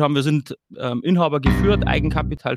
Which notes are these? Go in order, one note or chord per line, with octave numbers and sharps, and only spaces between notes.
B1 G2